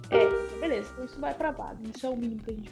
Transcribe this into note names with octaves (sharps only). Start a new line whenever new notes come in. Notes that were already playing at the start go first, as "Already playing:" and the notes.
G4 A#4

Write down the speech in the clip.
É, então, beleza, então isso vai para vaga, isso é o mínimo que a gente